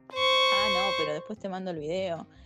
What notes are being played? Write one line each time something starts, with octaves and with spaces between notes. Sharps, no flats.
C5 C#6